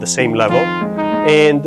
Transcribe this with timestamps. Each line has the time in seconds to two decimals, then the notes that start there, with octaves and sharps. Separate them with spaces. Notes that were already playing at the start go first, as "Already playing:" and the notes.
Already playing: F2
0.19 D#3
0.49 F2 F4
0.81 G#3
0.96 D#4
1.12 G#3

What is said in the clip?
the same level. And